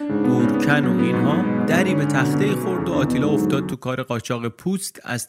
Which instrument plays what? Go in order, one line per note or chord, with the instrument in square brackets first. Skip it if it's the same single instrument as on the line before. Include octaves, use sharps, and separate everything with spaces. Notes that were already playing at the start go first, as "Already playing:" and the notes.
Already playing: [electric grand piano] D4
[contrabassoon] G#2 [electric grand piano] C#3
[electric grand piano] B3
C#3
B3
B3
F#3
[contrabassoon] A2 [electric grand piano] B3
[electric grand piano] G#2 [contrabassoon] B2
[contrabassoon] A2
[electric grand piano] G#2
[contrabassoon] B2 [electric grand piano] G#3
[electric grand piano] G#2
[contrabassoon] B2
[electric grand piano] G#2 [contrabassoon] C#3
[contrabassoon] D3 [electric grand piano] C#4
[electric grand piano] C#4
B2
B2
B2
A3
[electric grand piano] E2 [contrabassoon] C#3
[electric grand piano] E2 [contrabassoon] D3
[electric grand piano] E2 [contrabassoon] B2
[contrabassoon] G#2 [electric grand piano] D3
[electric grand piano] F#3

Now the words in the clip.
گورکن و اینها دری به تخته خورد و آتیلا افتاد تو کار قاچاق پوست از